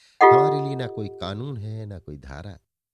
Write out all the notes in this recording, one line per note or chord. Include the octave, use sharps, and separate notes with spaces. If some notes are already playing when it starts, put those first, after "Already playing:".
F4 G4 A4 D#5 F#5